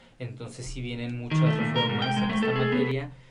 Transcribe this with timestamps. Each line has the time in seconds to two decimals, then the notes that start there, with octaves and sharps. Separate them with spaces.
1.31 D#3
1.47 A3
1.60 A#2
1.76 A#4
1.89 G#2
2.02 G5
2.17 G#3
2.30 A3
2.43 A4
2.56 G#4
2.72 B3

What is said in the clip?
entonces sí vienen muchas reformas en esta materia